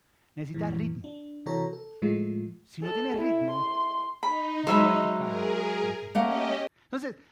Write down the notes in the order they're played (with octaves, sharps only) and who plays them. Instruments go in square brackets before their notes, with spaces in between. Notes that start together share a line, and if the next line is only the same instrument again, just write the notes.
[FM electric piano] F#2 A#2 E3
D4
C3 E3 F#4 A4 C#5 A#5
A4
A2 F3 G#3 A3 F4
[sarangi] A4
E4
C6
[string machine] D#4 [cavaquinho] B5
[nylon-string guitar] F#3 G#3 [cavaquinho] C5 E5 B5
[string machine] G#4 A#4
[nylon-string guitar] A3 A#3 F#5 [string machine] C#4 G4 D#5